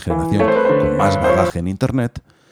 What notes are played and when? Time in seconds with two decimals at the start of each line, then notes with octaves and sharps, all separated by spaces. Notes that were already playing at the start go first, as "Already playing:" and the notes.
0.10 E3
0.40 A3 C#5
0.48 C5
0.56 B4
0.65 D3 C5
0.99 G2
1.24 C5
1.29 F3 C#5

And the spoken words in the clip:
generación con más bagaje en Internet,